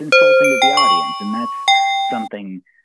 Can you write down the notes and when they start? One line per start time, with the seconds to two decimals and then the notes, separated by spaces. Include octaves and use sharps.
0.12 C5
0.44 D7
0.62 G5
0.77 C#6
1.68 G5